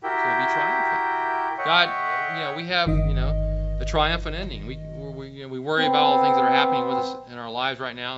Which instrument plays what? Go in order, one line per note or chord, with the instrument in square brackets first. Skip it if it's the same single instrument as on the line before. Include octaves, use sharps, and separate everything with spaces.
[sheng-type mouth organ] E4 F#4 G4 A#4 E5 G5
C#5 D#5 E5 F#5 G5 C#6
[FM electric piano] G1 D#3 D#5
[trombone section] B3 C4